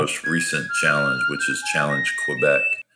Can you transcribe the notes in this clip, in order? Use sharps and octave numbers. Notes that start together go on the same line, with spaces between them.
G#6
F6
G6
G#5
A#6
E7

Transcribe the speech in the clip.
most recent challenge, which is Challenge Quebec.